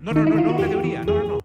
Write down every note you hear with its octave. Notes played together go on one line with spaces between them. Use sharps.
D#3 D#4
E4
D#3 F4
F#4
F2 G4
E3
F2 G#4